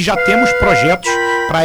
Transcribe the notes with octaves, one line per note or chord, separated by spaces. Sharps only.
B4 F5
F4 A#4 G5 B5